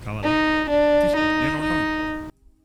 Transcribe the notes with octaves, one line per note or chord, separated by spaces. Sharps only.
D#4
D4
D#4
D#4